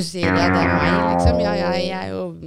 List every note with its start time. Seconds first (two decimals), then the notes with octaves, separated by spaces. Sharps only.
0.23 F#2
0.42 F#2
0.62 F2
0.82 F2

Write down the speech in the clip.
sier ja, det er meg, liksom. Ja, jeg, jeg er jo